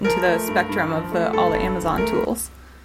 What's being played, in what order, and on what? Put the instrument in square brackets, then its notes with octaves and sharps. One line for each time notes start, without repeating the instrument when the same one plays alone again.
[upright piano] F3 A#4
A3
G2
G2
F3
A3
G2 A4
G2
F3
A3 A#4